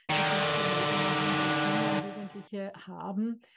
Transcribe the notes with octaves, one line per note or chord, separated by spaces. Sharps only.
D3 D#3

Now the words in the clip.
die Bildschirmmedien auf unsere Kinder und Jugendliche haben.